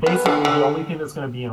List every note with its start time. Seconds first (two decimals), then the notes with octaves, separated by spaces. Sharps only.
0.06 B3
0.26 D3
0.45 D3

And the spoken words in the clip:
basically the only thing that's going to be in